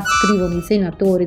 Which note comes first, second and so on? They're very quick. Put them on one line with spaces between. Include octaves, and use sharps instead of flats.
F#6 E6 D6